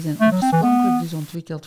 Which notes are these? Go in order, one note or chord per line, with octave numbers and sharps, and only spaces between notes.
A3
F#3
C4
E3
B3